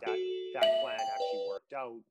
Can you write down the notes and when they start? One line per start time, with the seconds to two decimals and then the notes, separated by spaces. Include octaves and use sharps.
0.07 F#4 A4
0.62 E5 F#7
0.99 G5
1.20 B4 D5